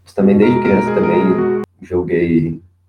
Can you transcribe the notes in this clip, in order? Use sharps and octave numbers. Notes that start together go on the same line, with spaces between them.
B2
G#3 A#4
B2 A#4
G#3 G#4
A#4
B2
G#4
G#3
F#4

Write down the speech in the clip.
também desde criança também joguei